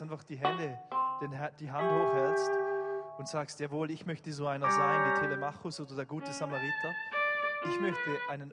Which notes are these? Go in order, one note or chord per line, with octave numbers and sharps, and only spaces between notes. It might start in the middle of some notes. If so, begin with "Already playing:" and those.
F#4
C4
G4 E5 G#5 C#6
G3 C#4 G4 C#5 A#5 D6
C#4
A5
D5
F4
B4